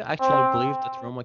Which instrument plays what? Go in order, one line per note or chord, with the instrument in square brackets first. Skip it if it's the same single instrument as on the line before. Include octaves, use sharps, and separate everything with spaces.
[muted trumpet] C4